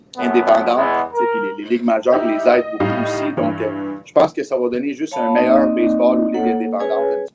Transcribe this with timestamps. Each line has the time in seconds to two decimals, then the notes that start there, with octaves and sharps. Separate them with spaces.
0.18 F#2 A2 B3
0.76 E2 E3 G#3 B3
1.14 A#4
2.12 D#4 E4 G4
2.54 D#5
2.80 A2 G3 D#4 D#5 F5
3.37 G2 E3
5.11 C#5 F5 A5 B5
5.37 A#3 C4 D#4 D5 D#5
6.34 A#3 A4 C#5 F#5
6.80 C#4 G#4 B4 C#5 G#5